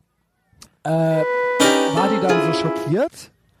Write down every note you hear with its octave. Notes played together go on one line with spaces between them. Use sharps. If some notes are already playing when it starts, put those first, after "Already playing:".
B4
C#4 D#4 G4 A#4 D5
C4 A4
E4 F4 G#4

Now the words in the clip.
äh, war die dann so schockiert